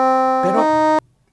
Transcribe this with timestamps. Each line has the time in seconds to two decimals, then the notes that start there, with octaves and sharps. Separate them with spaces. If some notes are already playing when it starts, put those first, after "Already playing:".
Already playing: C4
0.56 D#4